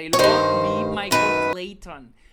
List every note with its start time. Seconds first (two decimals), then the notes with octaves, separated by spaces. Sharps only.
0.13 C#5
0.19 G2 D#3 C5
1.11 F#2 D#3 B4